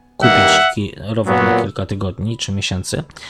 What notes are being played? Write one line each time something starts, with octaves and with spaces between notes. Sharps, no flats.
G2 D#3 G3 A#3 E5 F#5
A#2 F#3 B3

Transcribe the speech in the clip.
kupić rower na kilka tygodni czy miesięcy,